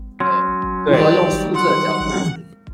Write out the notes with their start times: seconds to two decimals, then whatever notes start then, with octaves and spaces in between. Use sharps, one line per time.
0.20 F#3 C#4 C6
0.93 D#3 F#3 G3 G4 D5
1.55 F#5 C6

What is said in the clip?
对，如何用数字的角度